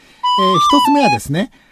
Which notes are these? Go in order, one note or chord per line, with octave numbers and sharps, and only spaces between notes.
B5
C6
D6
B5
A5
G#5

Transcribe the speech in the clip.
えー一つ目はですね